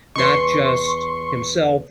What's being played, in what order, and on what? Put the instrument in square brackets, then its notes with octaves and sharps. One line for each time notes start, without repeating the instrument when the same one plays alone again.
[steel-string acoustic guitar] E2 D#5 [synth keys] C6 C#6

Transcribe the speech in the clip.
not just himself